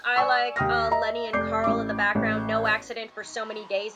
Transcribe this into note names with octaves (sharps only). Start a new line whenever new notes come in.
D5 G#5 C#6 E6
D#2 G5 D#6 F6 A#6
D#5 E5 A#5
F1 D5 D6 G6 C7
A1 D6
A1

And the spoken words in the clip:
I like uh, Lenny and Carl in the background, no accident for so many days,